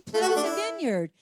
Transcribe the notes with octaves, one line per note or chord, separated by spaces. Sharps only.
A3
F#4
A3
D4
E4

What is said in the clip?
plants a vineyard.